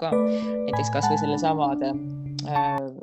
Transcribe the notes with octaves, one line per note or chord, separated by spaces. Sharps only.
A3 B4 D5
A3
A2 G#5 B5
G#3 F#5 A5
D4
D4
C#3
C#3
C#3 A5 C#6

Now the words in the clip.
ka. näiteks kasvõi sellesamade äh,